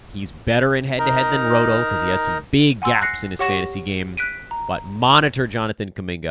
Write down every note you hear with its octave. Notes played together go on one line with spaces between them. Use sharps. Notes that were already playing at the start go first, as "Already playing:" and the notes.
D#4 A#4 A#5
F#5 G#5 C6 E6
F#6 A#6 C7 C#7
G4 C#5 F#5 C#6 A#6 E7
F#6 B6 D7 D#7
A#5